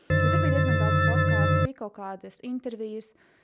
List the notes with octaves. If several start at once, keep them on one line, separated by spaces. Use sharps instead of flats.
F#2 D3 D#3 C5 E6 A6